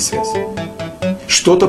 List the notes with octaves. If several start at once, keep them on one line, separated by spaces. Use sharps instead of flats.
A3
G3
E3
E3
F#3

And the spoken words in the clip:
связь. Что-то